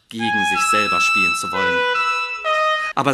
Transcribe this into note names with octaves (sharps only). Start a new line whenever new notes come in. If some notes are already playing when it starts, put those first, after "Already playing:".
G#5
E6
B4
E6
D#5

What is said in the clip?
gegen sich selber spielen zu wollen. Aber